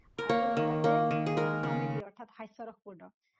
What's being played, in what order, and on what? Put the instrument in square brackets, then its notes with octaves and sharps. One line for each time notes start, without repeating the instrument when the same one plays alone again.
[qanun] A#4
A#3 C#5
D#3
A#3
D#3
G#4
G#3 A#4
C#3